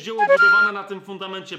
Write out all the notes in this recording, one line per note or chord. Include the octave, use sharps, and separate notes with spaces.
G#5
C#5
F6